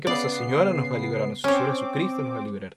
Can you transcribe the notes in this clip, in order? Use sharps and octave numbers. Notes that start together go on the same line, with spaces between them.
C#3 B3 D5 C7
C4 C#4 C#5 D6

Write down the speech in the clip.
que Nuestra Señora nos va a liberar, nuestro Señor Jesucristo nos va a liberar.